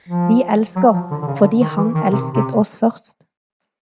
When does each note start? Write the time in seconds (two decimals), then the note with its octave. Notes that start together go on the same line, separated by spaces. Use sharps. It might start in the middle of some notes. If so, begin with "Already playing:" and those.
0.09 F3
0.76 F#3
0.94 F3
1.11 D3
1.22 D3
1.27 C#3
1.44 D3
1.61 D#3
1.77 E3
1.95 D#3
2.12 C3
2.35 C3